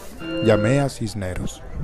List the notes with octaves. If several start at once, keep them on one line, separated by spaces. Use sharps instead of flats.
D3 E3 F3 A3 F6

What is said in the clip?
Llamé a Cisneros.